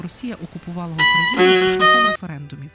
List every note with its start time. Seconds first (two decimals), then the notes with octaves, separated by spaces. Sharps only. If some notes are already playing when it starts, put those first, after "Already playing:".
0.99 B5
1.36 F#3
1.80 D#5